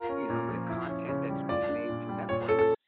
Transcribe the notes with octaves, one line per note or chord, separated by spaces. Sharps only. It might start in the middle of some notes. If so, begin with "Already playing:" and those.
Already playing: F4 A#4
C#4
A#2
F3
E4
C#4
C#3
G3
F4 D5
D4
A#2
G3
A#2 C#5
C#4 A4
A4